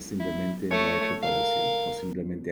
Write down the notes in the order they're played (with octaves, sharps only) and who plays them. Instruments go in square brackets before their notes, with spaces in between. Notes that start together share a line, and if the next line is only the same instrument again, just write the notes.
[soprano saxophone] E4
[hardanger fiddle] A3 [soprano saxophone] C#5
[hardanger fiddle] A#4 [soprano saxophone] F5